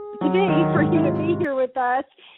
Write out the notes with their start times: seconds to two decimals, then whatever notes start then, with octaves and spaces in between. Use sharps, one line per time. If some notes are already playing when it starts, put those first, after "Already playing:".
Already playing: G#4
0.21 F#3
0.48 D#3
0.76 G#2
0.95 E4
1.02 C3 F4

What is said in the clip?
to be for you to be here with us